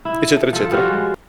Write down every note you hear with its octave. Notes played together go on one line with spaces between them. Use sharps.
E4
A4
F3 A4
F3 G3 F4 F#4
G#3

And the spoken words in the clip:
eccetera, eccetera.